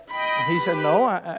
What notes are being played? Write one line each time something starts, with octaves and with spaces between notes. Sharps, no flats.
D#5 G5 B5
G4 B4